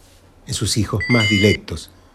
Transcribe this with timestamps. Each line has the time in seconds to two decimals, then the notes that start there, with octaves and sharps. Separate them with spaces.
1.00 B6
1.10 C7
1.20 F#7